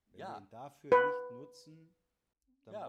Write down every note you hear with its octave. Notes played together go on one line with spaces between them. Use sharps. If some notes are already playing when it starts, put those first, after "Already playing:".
B4